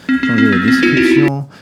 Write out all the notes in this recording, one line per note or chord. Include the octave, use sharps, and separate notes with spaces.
C4
C4
C4
B3
C4
D#4 F4
E4 F#4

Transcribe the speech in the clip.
changer les descriptions,